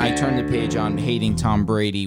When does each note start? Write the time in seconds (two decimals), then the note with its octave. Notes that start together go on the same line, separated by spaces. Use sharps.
0.01 D2 D5 F#5
0.52 E3 F#4
1.28 E1